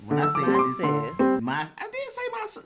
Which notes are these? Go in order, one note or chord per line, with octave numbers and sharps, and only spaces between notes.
D3
E6
D6
G3 C4
C6
D6
D3 C6
G3 C4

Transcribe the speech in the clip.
When I say My this, sis. my I did say my son.